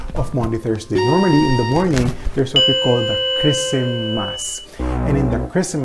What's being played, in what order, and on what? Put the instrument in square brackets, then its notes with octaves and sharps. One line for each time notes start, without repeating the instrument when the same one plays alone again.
[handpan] F#4 [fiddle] A#5
[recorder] C5 [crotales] F#7
[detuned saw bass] B1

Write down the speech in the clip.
of Maundy, Thursday. Normally, in the morning, there's what we call the Chrism Mass. And in the Chrism